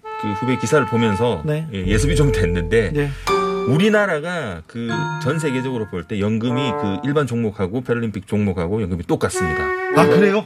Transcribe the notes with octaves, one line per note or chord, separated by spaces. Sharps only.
A4
F1 A4
F#3 B3 G4 D6
D3 D#3 F4 A#5 F6 G#6
D3
F#4
D3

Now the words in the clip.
그 후배 기사를 보면서 네. 예, 예습이 좀 됐는데 네. 우리나라가 그 전 세계적으로 볼 때 연금이 그 일반 종목하고 패럴림픽 종목하고 연금이 똑같습니다. 아, 그래요?